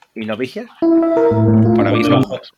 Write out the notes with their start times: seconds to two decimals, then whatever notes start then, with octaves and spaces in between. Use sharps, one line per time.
0.82 E4
1.02 E5
1.17 A#4
1.31 A2
1.48 A2
1.65 F4
1.80 D4
1.95 D6
2.09 C3